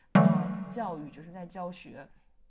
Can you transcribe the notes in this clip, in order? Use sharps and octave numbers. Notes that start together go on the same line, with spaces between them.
D3 E3 F#3 G3 A3